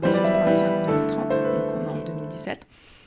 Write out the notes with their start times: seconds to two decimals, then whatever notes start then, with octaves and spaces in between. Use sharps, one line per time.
0.02 E3 G3 B3 C5
0.14 D5
0.24 E5
0.34 E5
0.45 E3 G3 B3
0.88 D3 A3 E4 A4
1.30 D3 A3 E4 C5
1.45 B4